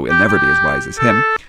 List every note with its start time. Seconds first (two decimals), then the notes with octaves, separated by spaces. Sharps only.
0.10 G4
0.28 G4
0.99 A4